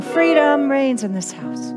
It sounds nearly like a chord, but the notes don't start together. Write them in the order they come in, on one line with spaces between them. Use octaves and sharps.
B4 A#4 G4 E5 F5